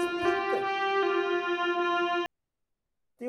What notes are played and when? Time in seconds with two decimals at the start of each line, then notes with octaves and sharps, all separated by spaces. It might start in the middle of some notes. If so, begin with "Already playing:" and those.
Already playing: F4
0.25 G4
0.65 G4
1.04 F4
1.82 F4